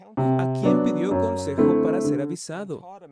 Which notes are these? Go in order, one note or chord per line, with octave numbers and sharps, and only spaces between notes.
C3
F#3 B3 D4
F#2
D3 A3 C4 E4
D3